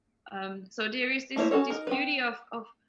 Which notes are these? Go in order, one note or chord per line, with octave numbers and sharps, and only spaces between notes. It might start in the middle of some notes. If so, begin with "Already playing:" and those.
A3 A#3 E4 C5 C#5
C#4 F4 F#4 A4 C#5
D#4 A#4
C4 B4